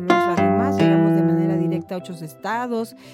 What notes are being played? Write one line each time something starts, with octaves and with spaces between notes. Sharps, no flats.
F4
G2
E3